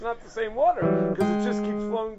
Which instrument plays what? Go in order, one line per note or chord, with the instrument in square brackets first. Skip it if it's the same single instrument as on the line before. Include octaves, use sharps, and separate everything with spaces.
[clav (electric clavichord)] E3 F#3 G3
[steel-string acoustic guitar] G#3 [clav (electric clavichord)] G5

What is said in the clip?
not the same water because it just keeps flowing